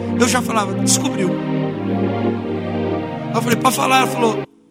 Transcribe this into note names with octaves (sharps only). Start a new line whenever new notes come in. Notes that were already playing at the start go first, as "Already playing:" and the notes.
Already playing: G2 F3 A#3
A#2 G3 C4
D#3 G3 C4 D#4
G#2 G3 A#3 C#4 F4
G2 F3 A#3 D#4 G4
C3 D#3 A#3 D#4
C#3 G#3 C4 D#4 G4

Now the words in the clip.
Eu já falava, descobriu. Eu falei, para falar, ela falou,